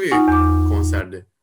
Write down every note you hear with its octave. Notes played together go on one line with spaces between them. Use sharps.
D#4 F4 F#5 G#5 C#6
E2 D6